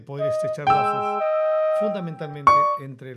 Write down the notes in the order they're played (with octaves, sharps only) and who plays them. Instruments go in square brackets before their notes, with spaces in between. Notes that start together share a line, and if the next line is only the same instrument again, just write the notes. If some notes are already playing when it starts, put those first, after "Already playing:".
[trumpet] D#5
[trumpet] G#3 [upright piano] G5 E6
[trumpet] D#5
[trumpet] D5 [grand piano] C#6